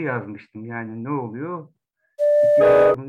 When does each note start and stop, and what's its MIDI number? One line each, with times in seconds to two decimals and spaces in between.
2.19 2.90 74
2.61 2.91 51
2.61 2.91 68
2.61 2.91 71